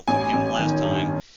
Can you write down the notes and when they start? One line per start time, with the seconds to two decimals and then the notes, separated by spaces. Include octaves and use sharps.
0.08 A1 G#5
0.33 A1
0.59 D#3
0.85 G2